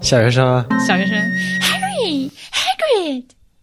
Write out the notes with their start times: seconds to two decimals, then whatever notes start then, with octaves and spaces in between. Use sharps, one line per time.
0.01 C#2 C3
0.70 F#3 A3 C4 A#6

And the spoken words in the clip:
小学生啊，小学生 Harry Hagrid，